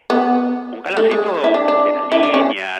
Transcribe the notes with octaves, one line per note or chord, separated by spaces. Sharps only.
B3
A3
G#3
E4
D4
D4
E4
D4
C#4